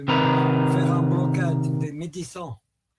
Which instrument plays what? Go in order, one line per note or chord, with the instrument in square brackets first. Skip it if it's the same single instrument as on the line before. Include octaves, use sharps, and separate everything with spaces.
[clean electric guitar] C3 D#3 A#4 B4